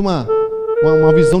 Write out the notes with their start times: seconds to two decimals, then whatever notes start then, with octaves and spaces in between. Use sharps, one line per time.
0.28 A4
0.51 A4
0.67 A4
0.76 A#4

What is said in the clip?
uma, uma, uma visão